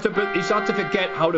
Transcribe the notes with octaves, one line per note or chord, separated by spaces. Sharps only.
G4 F5